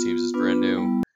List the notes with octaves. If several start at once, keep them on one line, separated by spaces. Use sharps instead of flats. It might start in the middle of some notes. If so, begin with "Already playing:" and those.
Already playing: B3 F4
B3 D4 F4 B4
G3 B3 E4